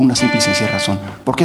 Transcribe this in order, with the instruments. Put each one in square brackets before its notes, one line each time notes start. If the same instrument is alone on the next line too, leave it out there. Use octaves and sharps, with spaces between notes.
[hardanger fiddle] D4 D5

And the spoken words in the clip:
una simple y sencilla razón, porque